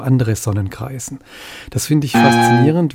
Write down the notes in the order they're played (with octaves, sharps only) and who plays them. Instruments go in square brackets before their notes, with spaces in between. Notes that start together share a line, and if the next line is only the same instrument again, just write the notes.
[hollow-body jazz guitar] A#2 [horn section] G5 G#5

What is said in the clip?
andere Sonnen kreisen. Das finde ich faszinierend,